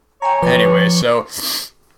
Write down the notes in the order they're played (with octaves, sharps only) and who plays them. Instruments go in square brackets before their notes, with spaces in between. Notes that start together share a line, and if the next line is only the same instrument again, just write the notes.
[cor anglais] C#5 [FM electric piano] G5 G#5 A#5
[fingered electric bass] F3 [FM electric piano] B4 D6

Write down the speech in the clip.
anyway, so